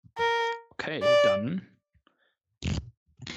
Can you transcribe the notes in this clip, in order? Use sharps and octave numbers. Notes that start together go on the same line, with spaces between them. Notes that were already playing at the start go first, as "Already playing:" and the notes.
A#4
D5